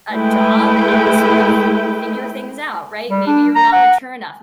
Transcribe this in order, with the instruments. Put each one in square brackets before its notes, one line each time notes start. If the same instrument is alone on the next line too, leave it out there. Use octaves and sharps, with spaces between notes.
[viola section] G#3 A3 E4 B4 G5
[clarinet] G3
D4
A#5
F#5